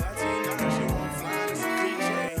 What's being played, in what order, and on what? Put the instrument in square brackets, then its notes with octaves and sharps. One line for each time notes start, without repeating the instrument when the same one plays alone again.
[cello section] D#4 A4 C5
E2 C3 D#3 A3
D3
D#4 G#4
A#3 E4 F#4
F3 C4 D#4 G4 D5